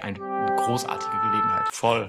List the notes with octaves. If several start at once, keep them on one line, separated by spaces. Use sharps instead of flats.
C3 G3 C4 G4
A4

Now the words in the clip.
ein, großartige Gelegenheit. Voll.